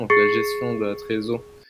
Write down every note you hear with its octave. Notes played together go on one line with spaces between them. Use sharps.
G#4 C#6 A6 C7 C#7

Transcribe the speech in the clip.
Donc la gestion de la trésor